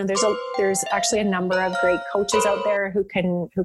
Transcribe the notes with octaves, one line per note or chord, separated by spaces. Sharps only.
B4 C5 C6 D6
G5
E5 F5
C5 C#5 A#5
F5 F6
A4 A#4 C5 C#5 B5 C6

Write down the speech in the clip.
know there's a there's actually a number of great coaches out there who can who